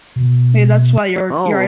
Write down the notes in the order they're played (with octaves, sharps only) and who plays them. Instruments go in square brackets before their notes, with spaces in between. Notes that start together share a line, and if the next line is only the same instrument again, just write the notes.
[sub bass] B2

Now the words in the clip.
Maybe that's why your your Oh.